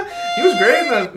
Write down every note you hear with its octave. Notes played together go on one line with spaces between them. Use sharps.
F5